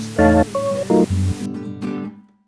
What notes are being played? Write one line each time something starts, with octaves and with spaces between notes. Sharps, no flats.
E2 A3 D#4 C#5 F5 A5
C#5
F#3 A3 D#4 F4 A#4
F#2